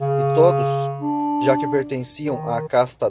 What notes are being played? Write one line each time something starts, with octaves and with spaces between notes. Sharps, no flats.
C#3
D4
D#3